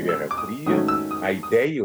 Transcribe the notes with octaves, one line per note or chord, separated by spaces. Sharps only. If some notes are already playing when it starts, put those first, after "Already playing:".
Already playing: B2 G#3 C#4
E6
D6
D#6
G#2 D#3 F#3 A3 C#4 D#6
E6
D#6
D#6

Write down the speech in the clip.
Guerra Fria, a ideia